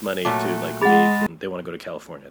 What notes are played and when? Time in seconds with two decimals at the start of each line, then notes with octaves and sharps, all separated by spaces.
0.25 A#2 F#3 A3 D6
0.81 G#3 G#4 F#5 B5 A6